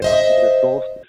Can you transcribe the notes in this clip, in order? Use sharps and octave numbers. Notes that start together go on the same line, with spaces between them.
C5 D#5 E5